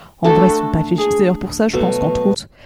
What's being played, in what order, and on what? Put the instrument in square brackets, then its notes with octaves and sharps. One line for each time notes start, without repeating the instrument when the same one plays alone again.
[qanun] A3 D4 F#4 [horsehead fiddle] A4
[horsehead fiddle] G#4
[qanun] B2 F#3 A3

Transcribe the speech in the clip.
en vrai, ils sont pas fichés. C'est d'ailleurs pour ça, je pense qu'entre autres,